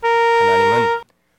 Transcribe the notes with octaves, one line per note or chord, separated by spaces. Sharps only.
A#4